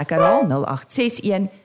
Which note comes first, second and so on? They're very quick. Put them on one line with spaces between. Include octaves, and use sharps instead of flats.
C#5 D6 E5 G#5